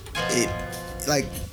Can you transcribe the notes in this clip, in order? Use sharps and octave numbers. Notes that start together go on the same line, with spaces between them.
B2 F3 F4 G#5